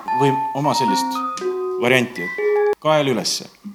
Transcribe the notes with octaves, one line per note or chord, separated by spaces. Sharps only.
A5
A#5
C4
D#6
F#4
B6
G#4
G#5